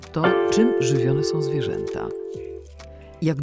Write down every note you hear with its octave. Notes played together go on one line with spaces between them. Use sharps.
F4 G4 A4 D5 F5